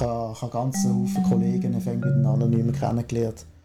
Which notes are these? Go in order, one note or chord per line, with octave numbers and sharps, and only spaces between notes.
G3
F#3
C#3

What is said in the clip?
habe, ich habe ganz Haufen Kollegen bei den Anonymen kennengelernt.